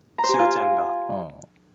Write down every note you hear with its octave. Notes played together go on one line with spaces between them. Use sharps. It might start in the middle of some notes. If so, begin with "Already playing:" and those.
A#5
C5
G4
G#5
F4